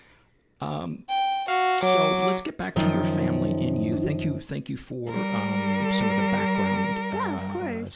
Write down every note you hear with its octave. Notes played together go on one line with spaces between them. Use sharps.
G5
F#4 F5 F6
F#3 C#5 F#5 D6
F#2 D#3 F3
G3 A#4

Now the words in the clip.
Um, so let's get back to your family and you. Thank you, thank you for um, some of the background Yeah, of uh, course.